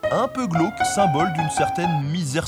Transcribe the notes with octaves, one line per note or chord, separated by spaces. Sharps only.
D#5
F5
F#5
G5
F#5
G#5
G5
G#5